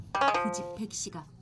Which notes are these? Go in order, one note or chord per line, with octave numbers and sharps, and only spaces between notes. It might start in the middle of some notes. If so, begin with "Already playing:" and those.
G3
C#4
G#3
F3